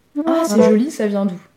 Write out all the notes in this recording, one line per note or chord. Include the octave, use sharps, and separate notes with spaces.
D4
E4
G#3
A3 B4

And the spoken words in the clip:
ah c'est joli, ça vient d'où?